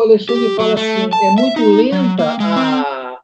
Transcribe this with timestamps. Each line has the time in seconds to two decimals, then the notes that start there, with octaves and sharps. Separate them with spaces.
0.29 G4
0.60 F#3
0.77 A3
1.13 A5
1.38 E5
1.56 D#4
1.92 F#3
2.19 A#3
2.40 G#3
2.56 C4